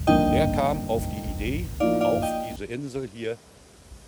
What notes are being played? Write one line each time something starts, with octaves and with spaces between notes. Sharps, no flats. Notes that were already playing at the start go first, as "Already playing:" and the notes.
G1 F2 D#3 A#3 D4 D#5 G5
A2 F3 A#3 D#4 D5 F5
D5 F5
D#5 G5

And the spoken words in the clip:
Der kam auf die Idee, auf diese Insel hier